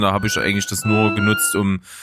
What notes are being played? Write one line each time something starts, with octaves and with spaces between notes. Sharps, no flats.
F#6
E4 E6
F6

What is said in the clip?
da habe ich eigentlich das nur genutzt, um